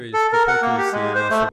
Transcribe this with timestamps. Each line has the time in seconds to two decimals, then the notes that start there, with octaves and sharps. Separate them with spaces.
0.13 A4
0.33 A#4
0.48 F#5
0.62 A#3
0.78 G4
0.92 G#3
1.15 C5
1.30 A3